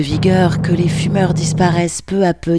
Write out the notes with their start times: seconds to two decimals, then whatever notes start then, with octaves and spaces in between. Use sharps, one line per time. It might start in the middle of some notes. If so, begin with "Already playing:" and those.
0.11 A2 D#3 F#3